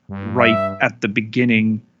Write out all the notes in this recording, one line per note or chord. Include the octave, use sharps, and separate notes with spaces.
G2
E5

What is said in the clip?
right at the beginning